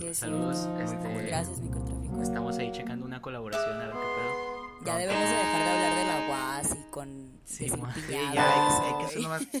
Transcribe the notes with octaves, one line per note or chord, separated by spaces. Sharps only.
F3 D#4
F2 C3
C2 A#2
F#3 A#3
G#3 E5 F#5 D6
B3 C6
G#3 D#4
D3 B3 C5 A5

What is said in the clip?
Sí, es Saludos. cierto. Muy este, cool. Gracias, microtráfico. Estamos ahí checando una colaboración a ver qué pedo. Ya Pronto, debemos de pronto. dejar de hablar de la UAS y con Sí, de Sí, ya y hay, eso, hay que hacer nomás.